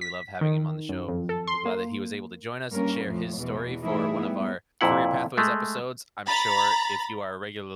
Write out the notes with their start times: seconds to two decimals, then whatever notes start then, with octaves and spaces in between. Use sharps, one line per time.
0.01 B6
0.41 D#3
0.89 F#2
1.09 F2
1.29 A4
1.47 C6
1.65 A#3
2.72 G2 A#3 C#4 A#4
3.04 F2 A2 F3 A3
3.36 E2 B2 E3 G#3
3.82 A2 E3 A3 D#4 E4 G#4
4.22 G3 B3
4.81 F2 A#2 E4 F#5
5.37 G#3 A3
6.26 A#5 B5 A6